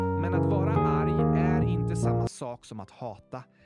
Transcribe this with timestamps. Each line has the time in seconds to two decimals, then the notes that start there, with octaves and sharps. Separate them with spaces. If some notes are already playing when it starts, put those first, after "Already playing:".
Already playing: F#2 A#4
0.33 C#3 E3
0.76 D#2 G#4
1.18 D#3 A#3
1.60 A#1
2.03 A#2 A#3